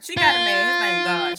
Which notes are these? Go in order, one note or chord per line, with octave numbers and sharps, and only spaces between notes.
F4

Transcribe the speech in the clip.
She got a man. His name God.